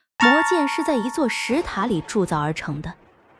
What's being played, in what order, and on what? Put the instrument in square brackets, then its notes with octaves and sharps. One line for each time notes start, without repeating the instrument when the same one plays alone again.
[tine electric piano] A5 A#5 C#6 F6 A6